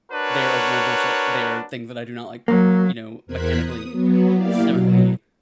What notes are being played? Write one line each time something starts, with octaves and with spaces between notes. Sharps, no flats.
D4 F#4 A#4 B4 C#5
F#3 A#3
E2 A#4 C5 F#6 G#6 B6
D#6
F#3 B3
A#3 E4 G4 D5 F5
B2 F#3